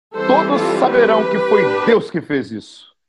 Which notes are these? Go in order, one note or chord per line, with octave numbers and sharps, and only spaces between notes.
E3 G3 C4 A4 C5
F4 A4
G4 B4
B3 D4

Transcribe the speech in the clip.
todos saberão que foi Deus que fez isso.